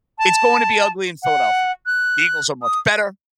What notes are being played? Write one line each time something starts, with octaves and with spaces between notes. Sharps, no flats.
A5
F#5
F#6
D#6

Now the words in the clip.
It's going to be ugly in Philadelphia. The Eagles are much better.